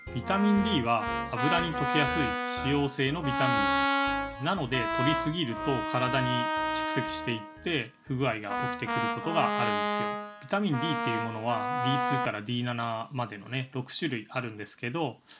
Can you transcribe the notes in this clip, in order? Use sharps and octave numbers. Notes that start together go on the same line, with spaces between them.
A#3
A#3
B3
B3
C#4
E4
D#4
B3
A#3
G#3
A#3
B3